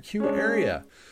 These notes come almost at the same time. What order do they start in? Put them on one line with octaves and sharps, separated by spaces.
C#4 D4 G#3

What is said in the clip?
queue area,